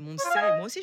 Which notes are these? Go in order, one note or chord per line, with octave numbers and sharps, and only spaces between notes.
C#5
F4
F5
G#5
D#5